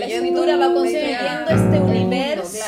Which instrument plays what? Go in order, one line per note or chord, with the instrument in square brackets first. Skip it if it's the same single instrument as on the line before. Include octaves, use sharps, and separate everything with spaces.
[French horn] F4
[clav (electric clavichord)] A1 G#2 B2 [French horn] F#3